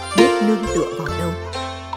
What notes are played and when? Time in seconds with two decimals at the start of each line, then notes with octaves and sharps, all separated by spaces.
0.18 F4 A#4